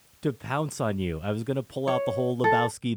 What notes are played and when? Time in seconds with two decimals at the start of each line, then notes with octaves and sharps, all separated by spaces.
1.87 C#5
2.44 A4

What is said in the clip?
to pounce on you. I was going to pull out the whole Lebowski.